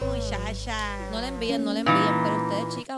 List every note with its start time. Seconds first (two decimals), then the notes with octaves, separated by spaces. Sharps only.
0.01 G#1 B4 C#5
1.49 A#3 C#4
1.86 A#2 E3 D#4